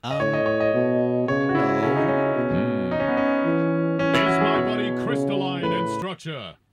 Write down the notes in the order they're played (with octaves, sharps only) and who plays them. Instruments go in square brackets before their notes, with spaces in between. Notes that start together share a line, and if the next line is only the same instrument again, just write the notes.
[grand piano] D#5
[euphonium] A2 [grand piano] C#5
[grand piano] D#5
C#5
D#5
[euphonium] B2
[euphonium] C#3 [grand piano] C#5
[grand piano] F#4
E4
[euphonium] C#3 [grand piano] C#4
[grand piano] D#4
C#4
[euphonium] B2
[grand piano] D#4
C#4
B3
C#4
[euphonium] E3
[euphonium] E3 [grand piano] C#4
[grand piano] E4
F#4
G#4
[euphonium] B2 [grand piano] C#5
[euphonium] C#3
[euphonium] A2 [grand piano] B4